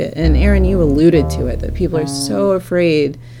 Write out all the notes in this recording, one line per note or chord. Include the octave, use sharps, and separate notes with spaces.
C2
G1
D#2
D1
C#3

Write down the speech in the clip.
And Aaron, you alluded to it that people are so afraid